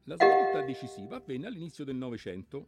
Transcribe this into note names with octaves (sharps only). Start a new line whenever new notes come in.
G4 A#4 D#5 F5 F#5